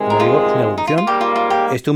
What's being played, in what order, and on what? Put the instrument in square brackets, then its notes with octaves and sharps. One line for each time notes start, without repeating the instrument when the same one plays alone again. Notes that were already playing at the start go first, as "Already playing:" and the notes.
Already playing: [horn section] C3 D#3 G#3
[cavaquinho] A#4
F4
D#4
F4
F4
[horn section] G#2 G3 A#3 [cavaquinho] G4
[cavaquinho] F4
F4
G4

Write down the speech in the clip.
como digo, es una evolución. Estoy